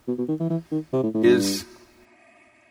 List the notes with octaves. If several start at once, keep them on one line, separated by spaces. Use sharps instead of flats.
B2
B2
D#3
E3
E3
D#3
C3
A2
A2
G2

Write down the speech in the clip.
Is,